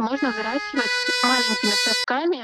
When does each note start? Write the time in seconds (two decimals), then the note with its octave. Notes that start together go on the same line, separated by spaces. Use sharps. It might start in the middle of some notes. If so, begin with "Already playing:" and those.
0.17 G#4
0.75 B4
1.04 B4
1.62 B4